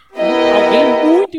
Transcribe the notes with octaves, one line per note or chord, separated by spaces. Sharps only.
B3 E4 G4 A#4 D#5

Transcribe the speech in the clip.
um, alguém muito